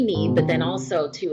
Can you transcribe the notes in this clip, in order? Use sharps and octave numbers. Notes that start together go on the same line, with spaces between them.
G#2
B2
D#3
B2
C3